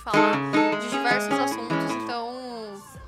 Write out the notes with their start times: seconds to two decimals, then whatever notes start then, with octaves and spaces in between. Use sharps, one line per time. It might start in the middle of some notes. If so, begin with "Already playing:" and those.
0.13 G#3 D#4 A4
0.33 C#3
0.53 G#3 D#4 A4
0.72 G#3
0.92 C#4 G#4
1.11 G#3
1.31 C#4 G#4
1.51 A2
1.70 E3 G#3 C#4
1.89 A2